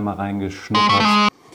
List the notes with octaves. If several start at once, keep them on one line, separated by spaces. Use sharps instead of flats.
G#3
A3
A3
G#3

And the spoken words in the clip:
mal reingeschnuppert.